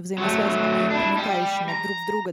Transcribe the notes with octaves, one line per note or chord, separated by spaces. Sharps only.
F#3 A3
D4 E4
G3
A#5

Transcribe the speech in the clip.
взаимосвязанными и проникающими друг в друга,